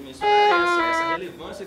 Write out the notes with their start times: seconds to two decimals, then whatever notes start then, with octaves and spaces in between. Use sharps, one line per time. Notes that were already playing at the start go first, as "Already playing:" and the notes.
0.23 G#4
0.52 F4
0.79 E4